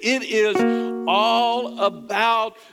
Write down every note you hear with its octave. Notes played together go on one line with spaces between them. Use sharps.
A#3 F#4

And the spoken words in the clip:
It is all about